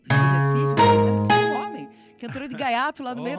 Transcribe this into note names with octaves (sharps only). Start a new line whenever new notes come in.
C#3
G#2 A#4
G#4